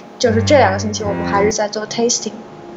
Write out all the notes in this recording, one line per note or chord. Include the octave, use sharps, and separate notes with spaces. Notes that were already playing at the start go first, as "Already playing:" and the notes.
G2
F2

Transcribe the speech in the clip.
就是这两个星期我们还是在做 tasting。